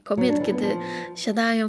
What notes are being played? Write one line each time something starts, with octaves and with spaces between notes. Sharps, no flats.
F#3
D4
E3
B3
F3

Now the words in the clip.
kobiet, kiedy siadają